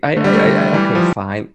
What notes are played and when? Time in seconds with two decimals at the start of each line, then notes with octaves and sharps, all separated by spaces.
0.16 D3 A3
0.24 G3
0.33 A3
0.45 D3
0.73 E3 G3
0.95 F3